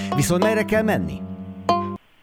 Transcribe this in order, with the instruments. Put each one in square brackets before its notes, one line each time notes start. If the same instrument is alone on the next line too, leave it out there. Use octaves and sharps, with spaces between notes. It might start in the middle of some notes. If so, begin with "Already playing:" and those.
Already playing: [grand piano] G2
[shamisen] F#4
E4
[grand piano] F#2
[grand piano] G2 [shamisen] F4